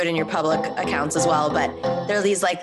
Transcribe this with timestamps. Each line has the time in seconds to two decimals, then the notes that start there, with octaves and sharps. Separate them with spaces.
0.18 A2
0.51 E3 A3 C4
0.84 E2
1.17 C3 F3 C4 F4
1.50 E2
1.84 C3 F3 C4 F4